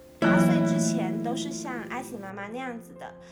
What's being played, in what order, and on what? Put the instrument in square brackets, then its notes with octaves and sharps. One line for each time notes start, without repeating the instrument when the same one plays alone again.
[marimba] E3 F#3 A#3 [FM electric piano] A3 F4 [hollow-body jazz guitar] E4